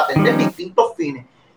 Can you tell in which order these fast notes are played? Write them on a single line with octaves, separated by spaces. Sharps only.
D#3 G3 F3 C#4 D#4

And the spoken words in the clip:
atender distintos fines.